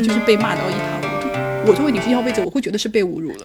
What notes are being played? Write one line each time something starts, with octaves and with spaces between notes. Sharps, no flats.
G#3 D4
D3
A3
F3
A3
G3 A#3
C3
E3
A3
A2